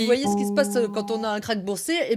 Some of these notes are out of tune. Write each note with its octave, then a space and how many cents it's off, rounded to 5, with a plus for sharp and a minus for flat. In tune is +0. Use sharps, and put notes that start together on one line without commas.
G#3 -40